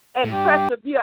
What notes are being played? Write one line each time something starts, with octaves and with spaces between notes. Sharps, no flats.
A2
G2 G4